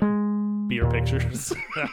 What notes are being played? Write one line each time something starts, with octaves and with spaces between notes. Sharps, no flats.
G#3
D#2 A#2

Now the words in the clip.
pi- beer pictures.